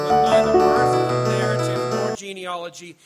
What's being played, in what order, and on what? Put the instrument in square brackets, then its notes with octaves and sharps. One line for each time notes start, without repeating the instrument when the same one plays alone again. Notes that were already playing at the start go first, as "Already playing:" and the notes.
Already playing: [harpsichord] D3
[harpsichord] D2 [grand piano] F#5
[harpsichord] A3
[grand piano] E5
[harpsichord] D2
[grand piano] F#4
[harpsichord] D3
B2
E4
B2
A3
B2
E4
B2
A3